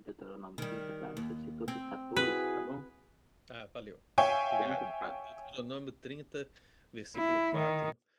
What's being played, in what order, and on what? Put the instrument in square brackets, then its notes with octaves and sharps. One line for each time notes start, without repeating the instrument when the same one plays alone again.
[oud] D#3 G3
D#2
C4
[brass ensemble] E4 F#4 G#4 [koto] B4
[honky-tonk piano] C#5 E5 F5 G5 G#5 C#6
[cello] E4
D#3